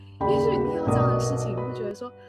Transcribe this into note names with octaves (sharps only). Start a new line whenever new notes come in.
D#2 C#3 G#4 D5 G5 B5
B4
B1 B2 F#3 A#4 D5 D#6
F#4